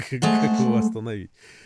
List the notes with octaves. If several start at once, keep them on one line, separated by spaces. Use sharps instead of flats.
G#3 A3 C5 F#5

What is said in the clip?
как его остановить.